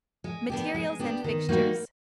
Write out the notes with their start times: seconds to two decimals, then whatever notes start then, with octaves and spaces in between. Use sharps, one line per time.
0.24 G#3
0.50 B3 D4 G4
0.74 G#3
0.99 B3 D4 G4
1.24 D#3
1.49 G3 A#3 D#4 F#4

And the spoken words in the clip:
Materials and fixtures.